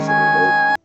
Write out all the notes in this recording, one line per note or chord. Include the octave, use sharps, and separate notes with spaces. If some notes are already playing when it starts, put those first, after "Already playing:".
Already playing: D#3 G#3 C#4
G#5